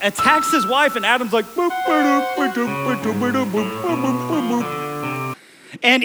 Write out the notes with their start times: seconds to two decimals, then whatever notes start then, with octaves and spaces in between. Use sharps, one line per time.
0.19 E6
1.70 F#5 C6
1.85 C5
2.36 F#4
2.67 C#3
3.02 G#2
3.57 A2
3.89 B2
4.33 F3
4.60 D3
5.03 C3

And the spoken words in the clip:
attacks his wife, and Adam's like, boop, boop, boop, boop, boop, boop. and